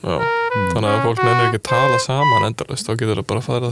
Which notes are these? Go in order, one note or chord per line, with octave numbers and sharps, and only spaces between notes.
A#4
B4
C#4
F#4
C5
B5